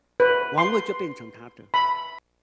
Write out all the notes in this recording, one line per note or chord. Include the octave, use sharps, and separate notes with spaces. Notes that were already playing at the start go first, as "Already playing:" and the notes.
B4
C6
B5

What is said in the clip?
王位就变成他的，